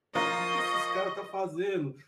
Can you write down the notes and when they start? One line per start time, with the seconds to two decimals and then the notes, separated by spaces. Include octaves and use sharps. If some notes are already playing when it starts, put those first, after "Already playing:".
0.15 F3 F4 A#4 D#5 C#6